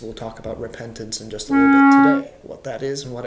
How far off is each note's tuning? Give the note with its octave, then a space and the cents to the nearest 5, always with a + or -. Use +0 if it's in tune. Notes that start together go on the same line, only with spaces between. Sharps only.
C#4 -5